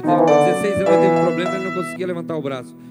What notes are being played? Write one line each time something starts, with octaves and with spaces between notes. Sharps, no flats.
F3
E3
D3 D5
E3 E5
E5
E5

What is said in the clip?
Ele, com 16 anos ele teve um problema, ele não conseguia levantar o braço.